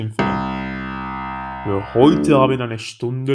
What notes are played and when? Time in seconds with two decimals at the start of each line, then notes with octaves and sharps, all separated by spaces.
0.19 C2
2.02 D2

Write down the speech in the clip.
in Form. Wer heute Abend eine Stunde